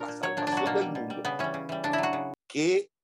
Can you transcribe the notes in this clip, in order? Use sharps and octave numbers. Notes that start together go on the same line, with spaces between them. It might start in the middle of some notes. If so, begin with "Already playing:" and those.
Already playing: D4 A#4
A#2
F#3 C#5
A#2 D4
D4
F#3 F#4
B2 A#3
G3
B2
G3
C#3 B3
E3 G3 C#4
C#3
E3 G3
C#3 D4
E4
F#3 F#4
C#3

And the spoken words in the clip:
la salvación del mundo que